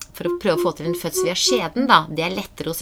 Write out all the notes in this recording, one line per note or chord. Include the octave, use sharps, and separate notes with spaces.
F4
F4
F4
F#4
F#4
A#3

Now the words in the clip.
For å prøve å få til en fødsel via skjeden, da, det er lettere hos